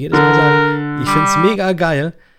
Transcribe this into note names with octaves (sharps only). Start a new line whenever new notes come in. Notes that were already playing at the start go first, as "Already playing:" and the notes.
D3 A#4
G3